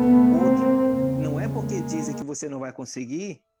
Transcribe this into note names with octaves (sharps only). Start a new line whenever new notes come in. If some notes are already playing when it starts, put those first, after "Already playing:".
Already playing: C#2 B2 A3 B3
A#3 C4
E2 C#3
G#3 A#3